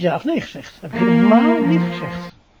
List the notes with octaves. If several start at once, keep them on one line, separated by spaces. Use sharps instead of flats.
A#3
F3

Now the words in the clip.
ja of nee gezegd. Dat heb ik helemaal niet gezegd.